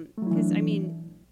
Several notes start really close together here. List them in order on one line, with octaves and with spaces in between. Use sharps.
A3 F#3 E4 E3 D4